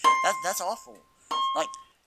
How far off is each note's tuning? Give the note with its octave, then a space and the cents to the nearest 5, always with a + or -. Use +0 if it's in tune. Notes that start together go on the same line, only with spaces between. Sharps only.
C6 +15
C6 +45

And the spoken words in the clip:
That's that's awful. Like